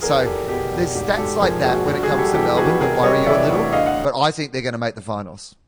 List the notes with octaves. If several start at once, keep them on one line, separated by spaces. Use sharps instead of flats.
E2 G#4 A#4
A#4
F1 G4 A4
B2 G4
F1
G#2 G4
G#3 G4 A4
F3 G#4 A#4
A#1 F#4 G#4
G2 F#4
F#4 G#4
G3
G4 A4
E3 G4 A4
G1 F#4 G#4
B4
C3 G#4 A#4
G3 C#5 D#5
E3 D5 E5
D2
D3 D#5 F5
F#5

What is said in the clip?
So there's stats like that when it comes to Melbourne that worry you a little, but I think they're going to make the finals.